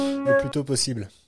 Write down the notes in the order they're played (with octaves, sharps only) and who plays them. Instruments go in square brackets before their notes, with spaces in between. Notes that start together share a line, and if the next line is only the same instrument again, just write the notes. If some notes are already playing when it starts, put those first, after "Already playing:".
Already playing: [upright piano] C#4
[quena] C#5